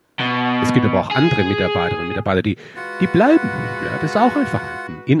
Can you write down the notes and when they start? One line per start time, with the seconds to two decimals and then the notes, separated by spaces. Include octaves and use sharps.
0.20 B2
1.11 G#4
2.77 G#3 F4 F#4 B4 F#5